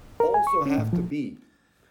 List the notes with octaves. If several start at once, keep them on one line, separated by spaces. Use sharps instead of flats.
A#4
G#5
C#6
C#4
A2
F3